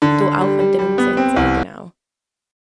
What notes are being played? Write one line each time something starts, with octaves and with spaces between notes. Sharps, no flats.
D3
D3
G3
G3
G3
B3
C4
C2